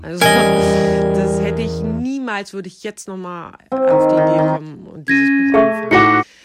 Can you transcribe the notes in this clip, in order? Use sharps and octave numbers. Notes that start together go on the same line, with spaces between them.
E2 G3 C#4 A#4 D#5 G#5
C4
D#3
D#3
D#3
C#4 G#6 A#6 D#7
A3 G#4 E5 C#6
A2 D#4 F#4 F#5 D6 A#6 C#7